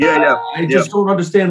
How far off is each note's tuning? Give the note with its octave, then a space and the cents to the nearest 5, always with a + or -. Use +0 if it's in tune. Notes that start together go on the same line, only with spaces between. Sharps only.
A#4 +0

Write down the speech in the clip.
Yeah, yeah. I, I just don't understand.